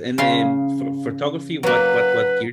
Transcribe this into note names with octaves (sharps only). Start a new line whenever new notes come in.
C#3 F5 C6
F#3 A#3 B4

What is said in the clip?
And um, for photography, what what what gear